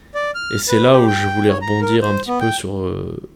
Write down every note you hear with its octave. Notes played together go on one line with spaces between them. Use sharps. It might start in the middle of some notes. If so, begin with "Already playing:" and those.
D5
F6
B4
G4
G5
C#5
A#5
A#4
C5
B3
G5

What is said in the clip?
Et c'est là où je voulais rebondir un petit peu sur, euh,